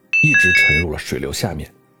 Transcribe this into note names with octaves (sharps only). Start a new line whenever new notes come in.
E7
G#6
C#7